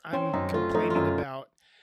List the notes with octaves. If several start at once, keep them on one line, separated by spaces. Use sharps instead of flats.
C4 C#4
F#2 D#4
A3 F4
A3 D#4
F4
F#2 D#4